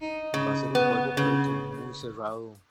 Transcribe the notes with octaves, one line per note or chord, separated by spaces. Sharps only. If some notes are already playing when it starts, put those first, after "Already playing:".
Already playing: D#4
C#3
B3
C#3